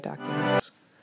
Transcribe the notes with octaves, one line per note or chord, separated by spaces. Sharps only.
C3 G3 B3 D4 F#6